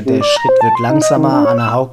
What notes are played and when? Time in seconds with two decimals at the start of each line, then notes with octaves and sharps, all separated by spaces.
0.05 C3
0.21 D5
0.36 A#5
0.49 C5
0.61 A5
0.75 C6
0.90 D#4
1.02 D#5
1.16 D#3
1.32 D4
1.45 C#5
1.58 E6